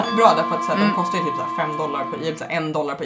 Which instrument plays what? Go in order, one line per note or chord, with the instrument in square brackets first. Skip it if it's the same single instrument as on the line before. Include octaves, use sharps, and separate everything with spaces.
[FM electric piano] A#3 [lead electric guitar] E4 [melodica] F4 [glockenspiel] D6 G#6